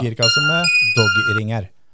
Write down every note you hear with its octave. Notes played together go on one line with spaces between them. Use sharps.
F6
D#7
F6